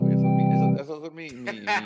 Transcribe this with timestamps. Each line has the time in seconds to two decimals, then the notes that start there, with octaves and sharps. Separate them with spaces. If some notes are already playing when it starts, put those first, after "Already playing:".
Already playing: C3 E3 G3 C4
0.23 G5